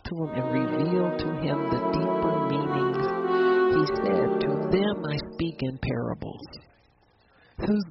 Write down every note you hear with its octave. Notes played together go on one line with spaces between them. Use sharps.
D#3 F#3 B3 D#4
D#4
D#3 F#3 A3 C#4 E4
E4
F3 A3 C4 F#4
G4
F#4
D#3 F#3 A3 D4 G4